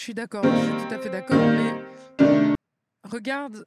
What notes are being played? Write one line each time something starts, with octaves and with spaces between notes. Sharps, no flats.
D#3 G3 A#3 C4
D#3 G3 A#3
C3 D#3 A3 D4